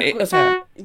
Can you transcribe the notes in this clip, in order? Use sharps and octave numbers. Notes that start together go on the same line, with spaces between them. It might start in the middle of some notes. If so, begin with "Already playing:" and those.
F#4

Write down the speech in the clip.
Eh, o sea,